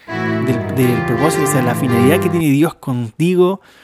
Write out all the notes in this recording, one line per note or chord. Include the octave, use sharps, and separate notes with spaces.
A2 E3 E4 F#4
G2 D#3
E2 C#3 E3 F4 G4
F#2 D3 F4 G4
A2 E3
G2 E3 F4 G4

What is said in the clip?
del, del propósito, o sea, la finalidad que tiene Dios contigo,